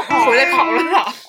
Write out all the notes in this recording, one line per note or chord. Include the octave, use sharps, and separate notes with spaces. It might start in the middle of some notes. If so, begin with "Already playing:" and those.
E4
F4
E4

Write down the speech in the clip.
回来烤了它。